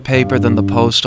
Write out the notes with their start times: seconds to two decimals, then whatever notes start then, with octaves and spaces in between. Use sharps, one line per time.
0.13 G2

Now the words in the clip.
paper than the Post,